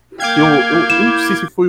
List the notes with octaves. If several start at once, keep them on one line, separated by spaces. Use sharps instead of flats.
A#3 F5 G5 D6 G6 G#6
E4 E7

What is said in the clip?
que eu, eu, eu, não sei se foi